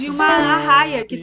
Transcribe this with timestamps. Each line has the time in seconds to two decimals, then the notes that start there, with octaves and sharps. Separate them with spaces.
0.19 G4
0.29 E4
0.38 D3 D4